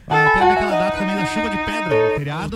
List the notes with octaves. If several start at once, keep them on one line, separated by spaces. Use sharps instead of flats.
A4 F#5 A5
G#5 B5
F#4 F#5 A5
E5 G#5
D#4 D#5 F#5
A4 C#5